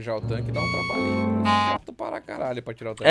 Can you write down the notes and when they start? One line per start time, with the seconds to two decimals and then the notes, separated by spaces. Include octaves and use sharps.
0.19 C#2 F#2 A#2
0.55 F2 C#6
0.92 G2 A3 C4
1.45 G#3